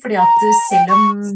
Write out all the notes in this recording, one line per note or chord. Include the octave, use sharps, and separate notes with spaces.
A#5
G5
C#6